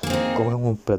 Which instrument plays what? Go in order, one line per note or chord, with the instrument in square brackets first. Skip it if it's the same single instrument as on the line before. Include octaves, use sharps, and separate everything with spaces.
[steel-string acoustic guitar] A#3
G#4
C4
D#4